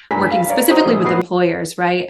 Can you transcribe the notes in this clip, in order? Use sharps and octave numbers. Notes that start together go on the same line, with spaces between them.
G2 G3 G#5 A#5 B6
F5
C#5 D5 A#5
F#4 C5 D#5 A#5 D#6
A#1
A2 B3 F#4 B4 C7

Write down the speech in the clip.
working specifically with employers, right?